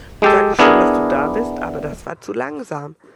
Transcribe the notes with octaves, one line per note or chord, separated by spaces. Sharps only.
G#3 G4 A4
B3 D4 E4 G#4 A#4